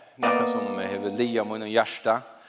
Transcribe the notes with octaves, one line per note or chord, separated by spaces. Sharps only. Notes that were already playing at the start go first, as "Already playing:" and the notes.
A#3 B3 D5 D#5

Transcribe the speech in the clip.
nekka som hever lia mun og hjärsta